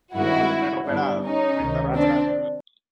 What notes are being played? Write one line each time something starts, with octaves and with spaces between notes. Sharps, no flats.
G2 D#3 G#3 C4 E4 F#4
G2 D3 G3 B3 D4 E4
C#4 D#4
C#2 C3 D#3 G#3
C4 D4